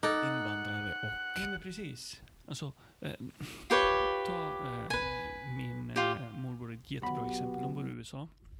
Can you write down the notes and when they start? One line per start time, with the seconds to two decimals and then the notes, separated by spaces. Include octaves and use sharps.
0.03 D#4 A4 F#5 D6
3.70 F4 G4 B4 C#5
4.90 B4 G#5
5.96 F4 G4
7.02 B1 B3 F#4 G4 F#5 B5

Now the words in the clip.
invandrare och... Ja, men precis. Alltså, eh, ta eh, min eh, morbror ett jättebra exempel. De bor i USA.